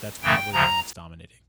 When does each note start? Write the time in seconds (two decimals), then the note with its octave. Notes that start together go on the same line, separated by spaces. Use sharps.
0.23 F#2 C#3 E3 A3 G5
0.53 D2 C#3 F3 A#5